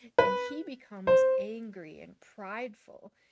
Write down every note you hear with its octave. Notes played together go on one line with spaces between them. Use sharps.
B4
C5